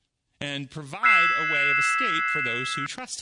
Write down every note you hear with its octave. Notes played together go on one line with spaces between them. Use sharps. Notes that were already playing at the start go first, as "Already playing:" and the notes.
E6 F#6 G#6 B6 C7 E7